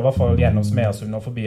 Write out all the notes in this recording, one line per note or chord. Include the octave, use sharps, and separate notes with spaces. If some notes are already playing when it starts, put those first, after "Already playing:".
F#2
F2
E2
G#2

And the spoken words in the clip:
i hvert fall gjennom Smeasund og forbi